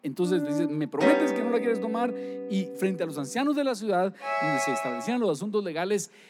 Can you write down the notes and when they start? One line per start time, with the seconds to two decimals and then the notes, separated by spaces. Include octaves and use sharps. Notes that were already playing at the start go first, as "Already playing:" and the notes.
0.22 D4
1.01 G3 B3 C#4 D#4
4.22 C#5 E5 G#5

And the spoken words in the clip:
Entonces dice, me prometes que no la quieres tomar y frente a los ancianos de la ciudad, donde se establecían los asuntos legales,